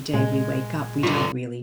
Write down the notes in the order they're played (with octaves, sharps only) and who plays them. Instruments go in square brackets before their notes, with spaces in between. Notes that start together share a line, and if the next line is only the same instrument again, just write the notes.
[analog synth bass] A#2 [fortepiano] G#3
[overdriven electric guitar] G2 D3 [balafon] D4 F4